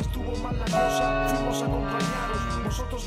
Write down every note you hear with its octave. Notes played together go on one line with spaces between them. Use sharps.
G2
C#3 F#4 E5 F#5
G3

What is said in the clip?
estuvo mal la cosa, fuimos acompañados. Vosotros